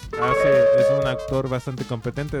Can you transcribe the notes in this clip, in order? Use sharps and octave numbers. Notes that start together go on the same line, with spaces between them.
A4
C#6
C#5
D#5